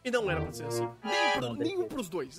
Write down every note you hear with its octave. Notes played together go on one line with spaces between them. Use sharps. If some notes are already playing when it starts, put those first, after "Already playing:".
E2 D3 D#3 G4
A#2 A#3
G#4 D5 G5 G#5 B5 F6